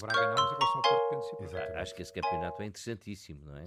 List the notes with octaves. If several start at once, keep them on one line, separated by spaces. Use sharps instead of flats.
G6
A#4 C#5 F5 C#6 F6
C6 E6
A#5 C#6
A#4 C#5 F5 G#5 C6
A#4 C#5 E5
A#4 C#5 E5 G#5 C6